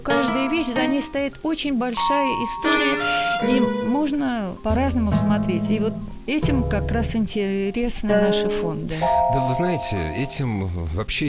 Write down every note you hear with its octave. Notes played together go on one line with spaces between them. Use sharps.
A#3
E4
D#4
A#5 C#6
D4 G#4
F5
G#3 A#3 B4
E2
A2 E3 G#3 A3
D1 C#3 E3
G#3 D4
C5 E5 F5 G#5 A#5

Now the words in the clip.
каждая вещь, за ней стоит очень большая история, и можно по-разному смотреть. И вот этим как раз интересны наши фонды. Да вы знаете, этим вообще